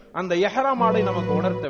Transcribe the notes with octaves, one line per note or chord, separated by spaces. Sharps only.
A1 F#3 B4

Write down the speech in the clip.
அந்த எஹராம் ஆடை நமக்கு உணர்த்த